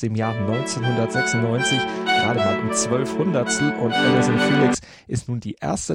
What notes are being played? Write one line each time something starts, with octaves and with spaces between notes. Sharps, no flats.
F#3 A3 E4 D5
E5
G5
F#5
G5
F#5
E5
D5
F#5
D3 G3 B3 D4 F#5
F#5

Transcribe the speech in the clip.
dem Jahr 1996, gerade mal um zwölf Hundertstel und Alison Felix ist nun die erste